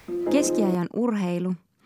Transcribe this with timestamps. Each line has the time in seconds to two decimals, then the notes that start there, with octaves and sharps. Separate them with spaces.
0.08 F3
0.26 G#3 C4 D#4 G#4
0.46 F3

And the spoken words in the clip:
keskiajan urheilu,